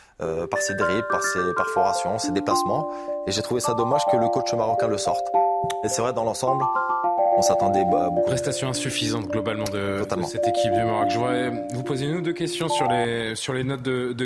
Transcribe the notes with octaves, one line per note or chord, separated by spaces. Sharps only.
G4
D5 A6
G6
D5 C6 F6
G4 D6 G6
F6 A6
A4 D6 G6
C6 F6
A4
F5 A5
C5
D4
F4 G5 C6
D5
D5
D5
D5 A5 D6
G5 C6
D5 F5 A5
D5 G5
F4 F5
D5
F5
G4 D5
C5 F5
G4 F5 A5
G4
C5
C5
F4 G5 C6
A5 D6
C5 C6 F6
A5 D6
F4 F5 A5
D5 G5
F5
F4 D5 G5
D5 G5
F4 F5
G5
D4 F5
F4 D5
C5
D4
D4
D5
D5
D5
F4
D5
F4 F5
D5
F4 F5
D4 F5
D4
D5
F4
F4
F4
D5 A5
G5
F5